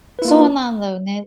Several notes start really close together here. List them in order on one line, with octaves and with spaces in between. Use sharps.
B4 E4 A#3 F4 D4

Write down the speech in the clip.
そうなんだよね。